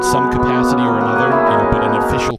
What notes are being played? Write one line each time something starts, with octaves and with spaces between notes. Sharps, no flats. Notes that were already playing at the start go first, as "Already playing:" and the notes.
Already playing: F#3 B3 F#4
B2
G#3
B3
A#3
C#4
D#3
D#3 F#4 F#5
A#3 G#4 G#5
C#4 E4 E5
G#3 D#4 D#5
C#4
B2
B2
G#3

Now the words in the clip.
some capacity or another, you know, but an official